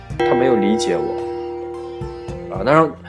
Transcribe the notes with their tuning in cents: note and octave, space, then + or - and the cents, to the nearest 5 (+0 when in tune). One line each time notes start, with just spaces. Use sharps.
F4 +0 A#4 +45 G5 -10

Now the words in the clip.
他没有理解我，啊，当然